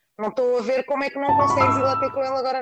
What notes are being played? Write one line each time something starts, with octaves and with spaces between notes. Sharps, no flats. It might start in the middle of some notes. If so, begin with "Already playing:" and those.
A5
C#6
B5
E6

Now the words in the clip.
não estou a ver como é que não consegues ir lá ter com ele agora